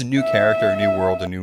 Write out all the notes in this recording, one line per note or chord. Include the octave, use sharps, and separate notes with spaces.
E5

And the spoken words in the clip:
a new character, a new world, a new